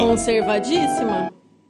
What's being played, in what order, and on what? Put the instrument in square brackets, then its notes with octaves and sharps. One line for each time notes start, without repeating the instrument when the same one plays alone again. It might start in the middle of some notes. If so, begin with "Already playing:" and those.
[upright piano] E4 [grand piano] F5
[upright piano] G3
[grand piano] F#5
[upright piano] B3
[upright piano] D3 [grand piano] G5
[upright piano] E4
[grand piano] G#5